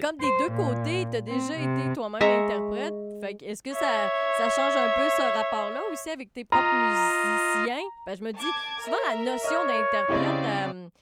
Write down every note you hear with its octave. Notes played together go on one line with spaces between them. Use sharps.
C5
A#2
C4
C3
G#3 E5 A#5 C#6
C#5 E5
F4 D#5 A#5
A5 D6 G#6
A#4 E5
C#5 D#5 F6
C#3 C4 E4 G4 D5 D#5